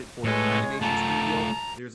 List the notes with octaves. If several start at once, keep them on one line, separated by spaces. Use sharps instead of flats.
A2 G#3 A4 B4 C#5 D#5
A3 F4 A5 A#5